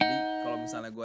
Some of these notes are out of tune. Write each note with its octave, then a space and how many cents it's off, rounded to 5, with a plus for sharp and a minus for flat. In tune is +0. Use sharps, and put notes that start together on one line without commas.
D#4 +15 F#5 +0